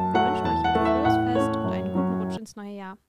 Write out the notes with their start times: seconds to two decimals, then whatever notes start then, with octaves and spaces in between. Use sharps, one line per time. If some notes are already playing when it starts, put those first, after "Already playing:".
Already playing: F#2 A5
0.14 F#3 A3 F#5
0.44 E2 A5
0.64 F#5
0.75 E3 A3
0.85 E5
1.04 A2 F#5
1.35 A3 C#4 C#5
1.64 F#2
1.95 F#3 C#4